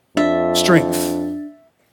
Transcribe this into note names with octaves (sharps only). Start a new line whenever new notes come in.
F2 D4 E5